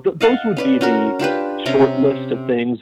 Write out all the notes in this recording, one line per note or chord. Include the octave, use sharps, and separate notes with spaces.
D#5 F5 F#5 A5
C#4 B4 D5
C#4 F#4 A#4
D4 F4 G4 B4
C3 C#4 A#5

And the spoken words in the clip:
th- those would be the short list of things